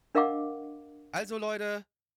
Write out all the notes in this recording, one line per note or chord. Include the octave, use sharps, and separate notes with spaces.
D4 A#4 D#5 F5 F#5 D6